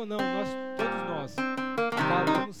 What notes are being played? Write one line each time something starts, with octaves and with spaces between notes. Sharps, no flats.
C4
A#2 G3
C4
C4
A#3
A#3
C3 D#3 G3 C4
D#4
C4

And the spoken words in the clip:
ou não, nós, todos nós, acabamos